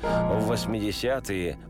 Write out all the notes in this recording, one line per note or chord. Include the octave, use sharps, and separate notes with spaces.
A#2 F3 G#3 A#4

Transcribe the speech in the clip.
В 80-е,